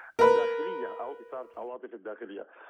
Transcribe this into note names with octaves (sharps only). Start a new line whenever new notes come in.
A#4 B4